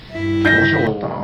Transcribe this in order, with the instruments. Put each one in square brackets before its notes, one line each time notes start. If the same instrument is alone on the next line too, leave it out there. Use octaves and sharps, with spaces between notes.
[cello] G2 E4
[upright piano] G6 A#6